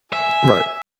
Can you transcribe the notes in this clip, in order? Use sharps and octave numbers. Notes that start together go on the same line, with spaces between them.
E5 G#5